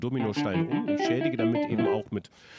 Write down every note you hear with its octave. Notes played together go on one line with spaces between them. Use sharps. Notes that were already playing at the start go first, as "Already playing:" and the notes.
C3
D3
E3
D3
D4
G4
E4
E4
E4
D4
E4
G4